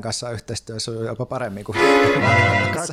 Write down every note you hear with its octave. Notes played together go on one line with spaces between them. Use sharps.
C#4 D4 F4 G#4 A4 B4
G2 A#2 B4 C5 E5 F5